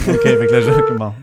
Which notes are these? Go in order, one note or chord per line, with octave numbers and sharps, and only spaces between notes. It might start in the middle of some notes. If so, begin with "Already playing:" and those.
A#4
A4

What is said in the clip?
ok, fait que là, je, bon.